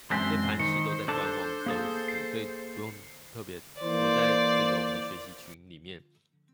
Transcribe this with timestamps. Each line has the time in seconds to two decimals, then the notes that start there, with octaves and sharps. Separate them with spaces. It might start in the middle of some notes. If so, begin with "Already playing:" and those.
0.11 F#2 E3 G#3 C4 D4 C6
0.60 D#3 C5 C#7
1.08 D4 A4 A5
1.66 A#3 G#4 A4
2.08 C7
3.82 E3 A#3 C5 D5